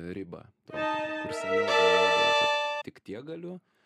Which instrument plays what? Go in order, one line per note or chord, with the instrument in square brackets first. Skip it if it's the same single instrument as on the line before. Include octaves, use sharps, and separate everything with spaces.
[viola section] D#4 D#5 A5
A#4 E5
[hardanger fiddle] D5 A5